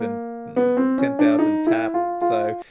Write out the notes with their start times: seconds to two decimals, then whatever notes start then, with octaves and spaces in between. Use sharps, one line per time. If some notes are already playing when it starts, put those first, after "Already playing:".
Already playing: A#3
0.56 B3
0.77 C4
0.98 C#4
1.19 D4
1.39 D#4
1.67 E4
1.94 F4
2.21 F4